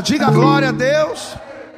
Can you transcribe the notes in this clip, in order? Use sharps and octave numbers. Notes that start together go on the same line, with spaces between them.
A3
D3
F4
D#4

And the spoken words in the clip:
Diga glória a Deus.